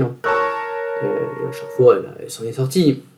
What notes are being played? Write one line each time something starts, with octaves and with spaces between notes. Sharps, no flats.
A#4 C#5 A5 C#6 E6 F#6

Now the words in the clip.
Hein. Euh, à chaque fois, elle, s'en est sortie.